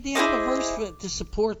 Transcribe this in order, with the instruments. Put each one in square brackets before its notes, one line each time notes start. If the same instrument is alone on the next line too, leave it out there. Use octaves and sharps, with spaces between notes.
[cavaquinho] E4 G#4 C5 D#5 D6